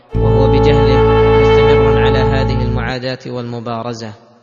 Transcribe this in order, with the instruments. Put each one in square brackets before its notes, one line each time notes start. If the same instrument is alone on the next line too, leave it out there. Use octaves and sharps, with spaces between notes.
[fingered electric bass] A1 [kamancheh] C#4 A4